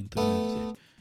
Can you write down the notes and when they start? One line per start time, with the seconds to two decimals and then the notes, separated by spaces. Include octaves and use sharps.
0.17 A3 B3